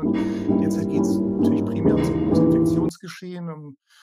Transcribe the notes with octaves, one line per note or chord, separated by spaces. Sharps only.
G#2 G3 A#3 C#4 E4
G#2 G3 A#3 C#4 E4
G#2 G3 A#3 C#4 E4
G#2 G3 A#3 C#4 E4
D#2 C#3 E3 G#3
D#2 C#3 E3 G#3